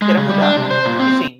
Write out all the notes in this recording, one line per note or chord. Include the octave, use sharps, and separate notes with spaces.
G#3
C#3
G3
D4
C3
C5
A#2
C4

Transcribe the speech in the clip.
e queira mudar, né? Enfim,